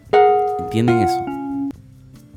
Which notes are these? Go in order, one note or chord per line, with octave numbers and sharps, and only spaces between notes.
G#4 A#4 F#5
F4 F#5
C#4